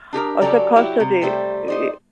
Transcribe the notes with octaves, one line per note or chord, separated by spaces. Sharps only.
D4 G4 G#4 A#4
C#3 F#3 G4 A4 D5 A#5
F#3 E4 G4
C3
C3 G3 A3 C5
D#4 C5 D5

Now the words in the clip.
Og så koster det øh,